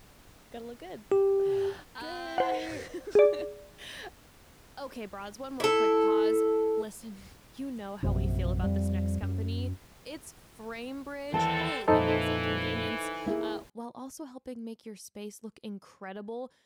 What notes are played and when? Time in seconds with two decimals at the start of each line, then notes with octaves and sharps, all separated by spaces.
1.12 G4
2.38 C5 F#5
3.15 G#4 D5
5.60 E4 A4
8.03 A#1 F#2 C3
8.63 F2 G3
9.22 F#2
11.32 D#2 D3 E3 C4 A4 A5
11.88 F2 A#2 E3 D#4 A4 C5
13.26 A#3 E4 G#4